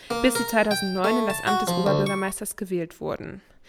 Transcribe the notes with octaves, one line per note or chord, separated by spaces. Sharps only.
A#3
A#4
G5
A3
A5
F#4
F3
D2
C#6